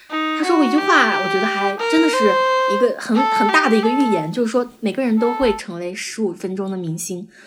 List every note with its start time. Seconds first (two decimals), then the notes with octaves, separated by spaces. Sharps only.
0.10 D#4
0.44 F#4
0.78 G4
1.80 A#4
2.13 C5
3.15 A4
3.49 G4
3.83 A4
5.18 A4